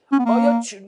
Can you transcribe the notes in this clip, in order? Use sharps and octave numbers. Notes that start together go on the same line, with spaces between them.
C#4
B3
A#3